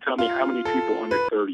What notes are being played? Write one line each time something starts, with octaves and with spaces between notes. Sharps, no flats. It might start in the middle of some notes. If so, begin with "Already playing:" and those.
F4
A4
B4